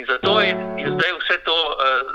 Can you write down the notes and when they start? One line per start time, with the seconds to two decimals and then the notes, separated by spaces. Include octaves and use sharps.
0.23 A2 F#3 A3
0.84 D3 F#3